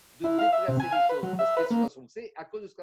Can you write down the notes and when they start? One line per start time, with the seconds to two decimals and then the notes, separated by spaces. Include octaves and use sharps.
0.24 E4
0.39 F5
0.52 E5
0.68 C3
0.80 G#5
0.92 F5
1.09 B4
1.23 F#3
1.39 E5
1.57 B4
1.71 A#3